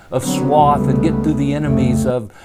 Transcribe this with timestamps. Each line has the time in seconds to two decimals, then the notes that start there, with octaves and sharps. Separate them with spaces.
0.21 D3 F#3 B3 C4
0.61 C#2 G#2 C#3 G3 A3 B3
1.62 C2 F2 C#3 G3 A3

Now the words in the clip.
of sloth and get through the enemies of,